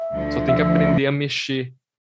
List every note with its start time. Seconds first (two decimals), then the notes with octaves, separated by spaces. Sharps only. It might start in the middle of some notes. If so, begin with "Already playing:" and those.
Already playing: E5
0.12 D2 D3 F3
0.49 E5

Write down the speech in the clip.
Só tem que aprender a mexer